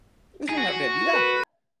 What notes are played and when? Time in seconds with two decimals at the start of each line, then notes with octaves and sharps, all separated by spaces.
0.49 G#4
0.57 F#4
1.13 B4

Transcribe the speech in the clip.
Es una realidad.